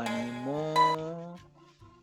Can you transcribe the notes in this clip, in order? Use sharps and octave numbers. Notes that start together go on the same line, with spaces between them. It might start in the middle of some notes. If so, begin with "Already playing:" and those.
G#3
B5